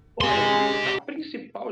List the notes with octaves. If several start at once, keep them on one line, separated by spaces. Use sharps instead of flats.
G#3 G4 C6